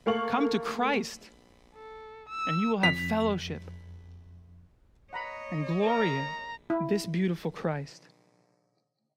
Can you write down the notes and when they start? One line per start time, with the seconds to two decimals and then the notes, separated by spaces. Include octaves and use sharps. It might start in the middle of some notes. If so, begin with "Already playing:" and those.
0.06 A3 A#3 F5 C#6 F#7
1.75 A4
2.29 E6
2.83 F2 B6 F7
5.13 C#5 D#5 F#5 A#5 B5
5.86 A#4 A#5
6.70 E4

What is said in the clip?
Come to Christ and you will have fellowship and glory in this beautiful Christ.